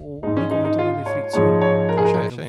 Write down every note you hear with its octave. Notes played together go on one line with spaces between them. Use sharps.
G#2 G#3 D#4
C#4
D#4
D#4
F4
C#5
G#2 F3 G#3 C#5
C#5
A#4
G#4
A#4